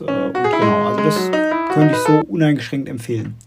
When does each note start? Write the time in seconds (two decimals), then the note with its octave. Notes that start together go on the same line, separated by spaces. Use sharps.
0.08 C#4
0.35 F#4
0.44 G#4
0.53 E4
0.62 G#3
0.98 G#3
1.16 F#3
1.33 D#4
1.51 E4
1.70 F#4
1.81 D#4
1.93 B4
2.05 A4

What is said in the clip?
Äh, und genau, also das könnte ich so uneingeschränkt empfehlen.